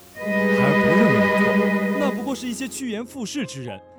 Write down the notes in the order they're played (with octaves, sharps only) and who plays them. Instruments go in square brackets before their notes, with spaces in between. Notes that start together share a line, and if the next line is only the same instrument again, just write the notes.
[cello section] G3 G#3 G#4 B4 D#5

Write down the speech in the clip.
孩儿不认为有错，那不过是一些趋炎附势之人。